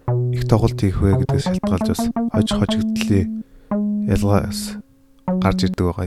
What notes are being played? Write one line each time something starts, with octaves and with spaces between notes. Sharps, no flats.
B2
C3
C#3
F#3
G#3
A3
A#3
A#3
A3
G#3
A3
G#3
F#3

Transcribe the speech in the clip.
их тоглолт хийх вэ гэдгээс шалтгаалж бас хож хожигдлээ ялгаас гарч ирдэг байгаа.